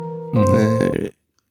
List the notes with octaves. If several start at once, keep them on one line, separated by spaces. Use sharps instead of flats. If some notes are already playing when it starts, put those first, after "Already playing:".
Already playing: E3 A#4
A#3 C5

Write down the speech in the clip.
Mhm. Y,